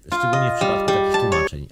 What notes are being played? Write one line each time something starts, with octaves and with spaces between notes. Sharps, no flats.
F4
D#5
G3
G3
A5
C#5